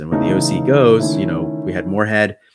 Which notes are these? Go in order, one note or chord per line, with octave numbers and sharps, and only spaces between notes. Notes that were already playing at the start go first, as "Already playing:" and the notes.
C#3 E3 A3 D#4
D#3 A3 C#4 E4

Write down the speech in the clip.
And when the OC goes, you know, we had Moorhead,